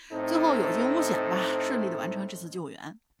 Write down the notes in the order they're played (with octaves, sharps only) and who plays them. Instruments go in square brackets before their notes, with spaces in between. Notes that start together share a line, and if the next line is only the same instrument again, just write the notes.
[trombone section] A2 C4 D#4 A4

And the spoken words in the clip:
最后有惊无险吧，顺利的完成这次救援。